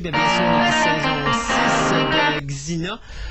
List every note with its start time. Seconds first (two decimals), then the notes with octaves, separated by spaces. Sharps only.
0.14 A#2 F3 A#3 A#4
0.61 F4
0.71 D#4
0.82 D4
1.04 C4
1.27 A#3
1.49 C3 D#3 A#3 C4
1.72 A#3
1.95 C4
2.12 D#4
2.17 D4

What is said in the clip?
Bien, bien sûr, la saison 6 de Xina.